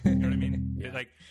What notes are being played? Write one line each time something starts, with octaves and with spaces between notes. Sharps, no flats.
E1 G3 G#3 C4